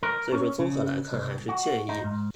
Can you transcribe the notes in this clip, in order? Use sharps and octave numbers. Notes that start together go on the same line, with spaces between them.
A#4
C#4
C#3
C2
F#4
D#4
G#2